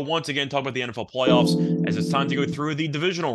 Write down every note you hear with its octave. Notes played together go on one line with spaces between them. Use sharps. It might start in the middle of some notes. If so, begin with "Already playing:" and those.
E3 F3 B3 D4 E4 A4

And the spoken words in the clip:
Once again, talk about the NFL playoffs as it's time to go through the divisional